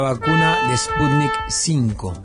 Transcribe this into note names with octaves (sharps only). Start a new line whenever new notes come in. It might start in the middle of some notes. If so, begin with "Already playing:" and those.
A4
A4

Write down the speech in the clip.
vacuna de Sputnik 5.